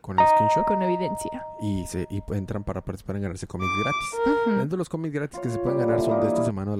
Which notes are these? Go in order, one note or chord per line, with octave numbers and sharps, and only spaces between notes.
D#5 A#5
D6
A#4
F4 C#5
A#2 G3 G4
D3 E3
D#3 E3 A#3 D#4
G3 G#5 D6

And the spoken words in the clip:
con el screenshot Con evidencia. y se y entran para participar en ganarse cómics gratis. Dentro de los cómics gratis que se pueden ganar son de esta semana o de